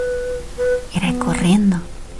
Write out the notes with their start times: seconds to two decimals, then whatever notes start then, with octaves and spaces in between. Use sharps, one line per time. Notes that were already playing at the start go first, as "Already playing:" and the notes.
Already playing: B4
0.58 B4
1.04 B3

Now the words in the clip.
iré corriendo